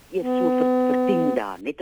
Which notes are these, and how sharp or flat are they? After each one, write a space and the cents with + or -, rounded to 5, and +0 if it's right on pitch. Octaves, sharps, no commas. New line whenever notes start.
B3 +40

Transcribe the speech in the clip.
eers so vir vir 10 dae, net